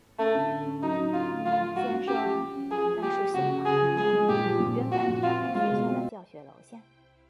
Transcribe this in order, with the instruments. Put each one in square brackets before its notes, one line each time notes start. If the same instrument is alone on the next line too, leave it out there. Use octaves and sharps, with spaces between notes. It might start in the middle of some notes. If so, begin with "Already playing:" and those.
[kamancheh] A3 [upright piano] C#4
[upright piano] D3
C#4
C#4
[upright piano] F#3 [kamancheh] D#4
[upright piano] C#4
[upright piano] D3 [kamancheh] F4
[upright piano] A3
[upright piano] F3 [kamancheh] F4
[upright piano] F3
[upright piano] G#2 [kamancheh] F#4
[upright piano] C#4
[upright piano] C#4 [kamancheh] G4
[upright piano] F3
C#4
C#4
[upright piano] F3 [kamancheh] G#4
[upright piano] F3
[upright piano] A#3 [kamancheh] G4
[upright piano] F3
[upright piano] C#3 [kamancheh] F#4
[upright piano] C#3
[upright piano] C#3 [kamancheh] G#4
[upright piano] F3
[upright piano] G#3 [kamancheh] G#4
[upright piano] G#3
[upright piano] A#2 [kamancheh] G4
[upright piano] F3
A#2
C4
[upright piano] F3 [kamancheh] F#4
[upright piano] A#2
[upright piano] C4 [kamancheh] F4
[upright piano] C4
[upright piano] G#3 [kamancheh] F4
[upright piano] B2
C4